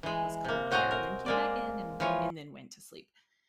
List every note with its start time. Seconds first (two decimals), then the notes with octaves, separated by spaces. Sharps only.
0.03 E3 G#3
0.44 C3 A#3
0.71 A2 C4 F#4 D#5 G#5 A#5
0.91 A#4
1.26 G#3 A#3 D5
2.00 E3 F3 F4 C#5